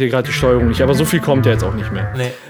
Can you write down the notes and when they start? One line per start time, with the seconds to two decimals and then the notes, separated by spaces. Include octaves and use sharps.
0.24 D3
0.41 C2
0.59 E2
0.77 F3
0.94 A3
1.34 A2
1.56 D#2
1.80 A2
1.98 G#2